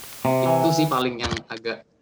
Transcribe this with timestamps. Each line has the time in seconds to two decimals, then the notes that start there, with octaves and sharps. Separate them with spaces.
0.25 C3
0.46 E3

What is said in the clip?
itu sih paling yang agak